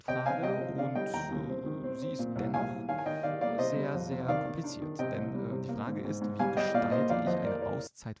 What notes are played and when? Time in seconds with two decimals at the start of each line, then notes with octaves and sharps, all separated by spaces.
0.08 C3 D#5 G5
0.26 C4 F5 G#5
0.43 C3 D#5 G5
0.61 F3
0.78 D3 D5 F5
0.95 G3 D#5 G5
1.13 D#2 G5 A#5
1.31 D#2
1.49 C4
1.66 D#3
1.83 C4
2.02 C4
2.19 A#2
2.36 C2
2.54 A#2 F5 G#5
2.71 C2
2.88 D#3 F5 G#5
2.98 G#5
3.06 D#3 D#5 G5
3.23 D#3 D5 F5
3.41 A#3 D5 F5
3.58 C3 C5 D#5
3.76 G3
3.94 F2
4.11 C3
4.28 D#3 D5 F5
4.46 D#3
4.64 D4
4.81 D#3
4.99 C3 D#5 G5
5.16 C2
5.34 G3
5.51 C3
5.69 A#3
5.87 G#2
6.04 G#2
6.21 G#2
6.39 G3 F5 G#5
6.57 G3 D#5 G5
6.74 A#2 D5 F5
6.91 A#3 C5 D#5
7.09 F2 D5 F5
7.27 F2 C5 D#5
7.44 F2 A#4 D5
7.61 A#4 D5